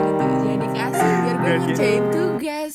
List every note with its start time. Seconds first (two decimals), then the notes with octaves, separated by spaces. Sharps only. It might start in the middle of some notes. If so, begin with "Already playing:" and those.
Already playing: D#3 G3
0.20 C3
0.60 C3
0.94 F5
1.00 F3 F#5
1.39 C3
1.79 G#3